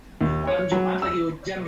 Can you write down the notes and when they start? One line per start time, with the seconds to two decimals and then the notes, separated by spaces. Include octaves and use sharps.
0.21 D#2
0.47 C#5
0.72 F#3
1.02 E6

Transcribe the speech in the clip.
malam Jumat lagi hujan